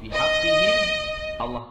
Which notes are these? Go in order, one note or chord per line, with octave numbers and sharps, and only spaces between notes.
D#5